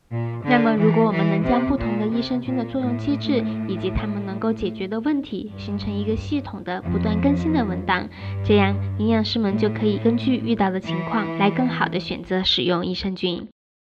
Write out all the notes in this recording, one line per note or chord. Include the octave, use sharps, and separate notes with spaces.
A#2
D3
E3
E3
C3
A#2
C3
A#2
A2
G2
F2
G2
A2
E3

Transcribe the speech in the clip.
那么，如果我们能将不同的益生菌的作用机制以及它们能够解决的问题形成一个系统的、不断更新的文档，这样营养师们就可以根据遇到的情况来更好的选择使用益生菌。